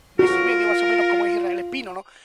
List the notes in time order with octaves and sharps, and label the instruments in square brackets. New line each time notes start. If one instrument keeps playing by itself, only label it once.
[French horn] F4 [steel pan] F#4 [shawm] A#4